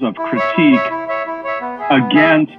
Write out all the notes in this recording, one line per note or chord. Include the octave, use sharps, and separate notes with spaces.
E4
C#5 E5
E4
C#5 E5
E4
C#5 E5
E4
C#5 E5
B3
G#4 E5 G#5
B3
G#4 E5 G#5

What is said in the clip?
of critique against